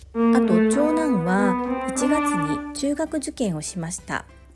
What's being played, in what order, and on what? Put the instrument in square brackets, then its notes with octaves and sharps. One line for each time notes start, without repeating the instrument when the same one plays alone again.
[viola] A#3
A3
B3
B3
C4
D4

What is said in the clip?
あと長男は 1月に中学受験をしました。